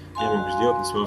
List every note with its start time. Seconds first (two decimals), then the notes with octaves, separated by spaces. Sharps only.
0.15 F#4 F5 G#5 C6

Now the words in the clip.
я могу сделать на своем